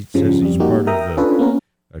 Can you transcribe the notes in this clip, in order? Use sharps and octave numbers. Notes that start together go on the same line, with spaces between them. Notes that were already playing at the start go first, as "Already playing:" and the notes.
G2 C#3 F3 G3
F2 G3
G3 A#3 D#4 F#4 G4
A#4 E5 G5 A#5 D#6
C#4 D4 F4 A4 B4 C#5
A#3 B3 C#4 A#4